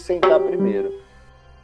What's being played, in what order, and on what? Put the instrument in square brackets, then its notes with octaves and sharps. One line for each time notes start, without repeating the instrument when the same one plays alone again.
[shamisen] F#3 [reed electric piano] G4
[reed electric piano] G3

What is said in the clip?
sentar primeiro.